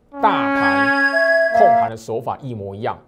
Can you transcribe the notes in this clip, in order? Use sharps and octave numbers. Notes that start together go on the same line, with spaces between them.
C#4
G#6
E5
A#3 E5 F5